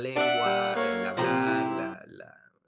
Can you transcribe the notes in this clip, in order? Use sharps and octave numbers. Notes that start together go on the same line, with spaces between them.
D4 A4 E5 F#5
G3
A#3 C#5
C3 F3 C4 G4 A#5
E4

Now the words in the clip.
lengua, el hablar, la,